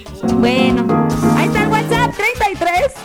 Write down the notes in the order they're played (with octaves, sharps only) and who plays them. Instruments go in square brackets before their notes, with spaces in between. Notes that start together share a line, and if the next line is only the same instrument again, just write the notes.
[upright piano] A#2 F#3 C4
A#2 F#3 C4
F2 D#3 A#3 F4 G#4
F2 D#3 A#3 F4 G#4
G#2 D#3 G#3 C#4 F4
D#3 G#3 C#4 F4